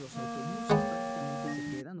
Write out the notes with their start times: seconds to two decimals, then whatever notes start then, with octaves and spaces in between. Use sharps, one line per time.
0.13 A#3
0.70 G#3 B3 C#5 G5 A6
1.45 D4 A#6